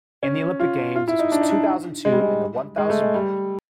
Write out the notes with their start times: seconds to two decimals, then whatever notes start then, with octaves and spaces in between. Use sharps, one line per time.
0.23 C#4
0.60 F4
0.96 F4
1.08 E4
1.19 D#4
1.32 D4
1.41 D#4
1.51 D4
2.05 G#3
2.12 G3
2.21 G#3
2.78 G#3
2.90 A3
3.01 G#3
3.14 G3